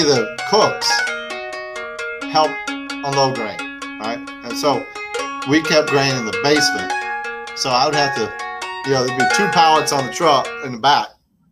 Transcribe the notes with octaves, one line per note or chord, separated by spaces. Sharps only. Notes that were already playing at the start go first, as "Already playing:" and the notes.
Already playing: D#5
A#3
A#3 F#5
A#3
A#3 A#5
G#5
F#5
A#3 D#5
F#4
F#4
A#3
A#3
C#4
G#4
C#4
C#4
C#4
G#4
C#4
C#4
C#4
C#4
C#4
G#4
G#4
A#4
C#4 C#5
C#4
A#3
F#4
A#3
A#3
C#4 F#5
F#4
G#5
A#3
A#3
A#3
A#3
F#4 G#5
A#3
F#4
F#4 A#5
F#4
F#4
F#5
A#3 G#5
A#3
F#4
F#4
F#4
A#3